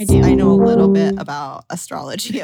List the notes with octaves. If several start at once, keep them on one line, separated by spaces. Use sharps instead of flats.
C2
C3
G3
A#3
G3